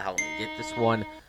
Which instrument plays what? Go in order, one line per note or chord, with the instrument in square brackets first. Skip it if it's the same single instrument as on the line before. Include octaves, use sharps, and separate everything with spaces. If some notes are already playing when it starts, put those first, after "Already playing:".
[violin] D#4 [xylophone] C7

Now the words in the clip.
help me get this one.